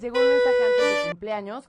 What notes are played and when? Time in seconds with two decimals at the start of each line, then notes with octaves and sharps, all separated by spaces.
0.15 B4
0.79 D4 D5